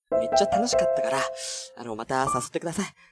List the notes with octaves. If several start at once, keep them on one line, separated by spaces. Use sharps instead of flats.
C5 E5
E5 G5
D5 F5
C5 E5
D6